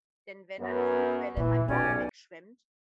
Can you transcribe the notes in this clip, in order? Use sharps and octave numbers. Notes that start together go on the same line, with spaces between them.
F#2 B3
A#2 E3
B1 B2 C#4 G4 D5